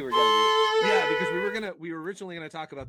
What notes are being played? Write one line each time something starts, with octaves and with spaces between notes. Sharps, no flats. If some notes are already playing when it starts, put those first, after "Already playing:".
A4 C6
B4